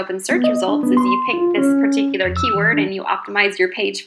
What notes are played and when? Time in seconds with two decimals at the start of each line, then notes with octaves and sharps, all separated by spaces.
0.31 B3
0.44 D#5
0.68 D4
0.83 B3
0.97 C6
1.33 F4
1.57 C#4
2.25 F2
2.36 E6
2.55 E3
2.73 D4